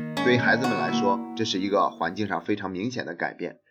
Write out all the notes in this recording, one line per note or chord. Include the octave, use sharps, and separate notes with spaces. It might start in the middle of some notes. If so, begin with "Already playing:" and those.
Already playing: D#3 A#3
G#2 C#4
D#3 A#3
B2 F#4
A#3 E4